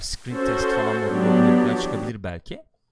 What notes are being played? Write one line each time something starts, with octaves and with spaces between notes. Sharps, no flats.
C#4 F#4 A4 C5
F#3 B3 D4 G4